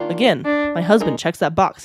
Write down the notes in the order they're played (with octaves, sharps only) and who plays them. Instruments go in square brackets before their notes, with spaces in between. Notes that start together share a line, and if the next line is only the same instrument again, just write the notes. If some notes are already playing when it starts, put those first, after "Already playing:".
Already playing: [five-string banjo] D#3 A#3 D4 F4
[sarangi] D4
[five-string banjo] G#3 D#4 A#4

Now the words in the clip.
Again, my husband checks that box.